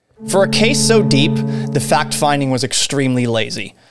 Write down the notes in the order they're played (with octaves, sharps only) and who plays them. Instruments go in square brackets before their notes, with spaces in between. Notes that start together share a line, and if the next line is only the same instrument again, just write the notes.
[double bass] C#3 A3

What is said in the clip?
For a case so deep, the fact finding was extremely lazy.